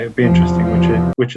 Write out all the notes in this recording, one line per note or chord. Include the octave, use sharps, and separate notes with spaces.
E2 C3 F3
F3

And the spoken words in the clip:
would be interesting which of, which